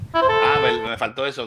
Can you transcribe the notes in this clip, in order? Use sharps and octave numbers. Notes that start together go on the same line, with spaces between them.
E4
C5
A4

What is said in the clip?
Ah, me, me faltó eso.